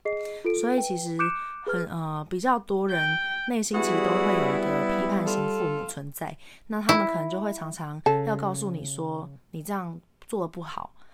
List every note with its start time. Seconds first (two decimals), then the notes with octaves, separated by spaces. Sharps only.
0.05 G#4 D#5 C7
0.45 F4 A4 D7
0.75 B4 G5
1.19 D6 F#6 G6 C#7 D7 E7
1.67 G#4 B4 F6
2.91 G5
3.73 G3 B3 E4 F#4 G#4
5.25 F4 A4
6.89 E4
8.06 C#3 A4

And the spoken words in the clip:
所以其实很呃比较多人内心其实都会有一个批判型父母存在，那他们可能就会常常要告诉你说，你这样做的不好。